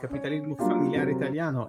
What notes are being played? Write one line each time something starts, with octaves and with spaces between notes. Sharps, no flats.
C#4 C#5
F#3 G3 A#3 D4 F4 G4
C3 F#3 C4 A#4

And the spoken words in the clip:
capitalismo familiare italiano